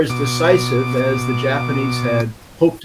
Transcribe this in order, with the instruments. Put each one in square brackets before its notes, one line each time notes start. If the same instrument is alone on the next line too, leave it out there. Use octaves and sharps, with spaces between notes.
[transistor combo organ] B2 D6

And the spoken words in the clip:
as decisive as the Japanese had hoped